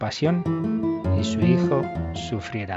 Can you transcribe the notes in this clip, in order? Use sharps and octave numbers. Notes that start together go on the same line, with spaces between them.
G4
E3
A3
E4
F#2
A3
F3
F4
F5
E2
F5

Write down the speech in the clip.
pasión y su Hijo sufriera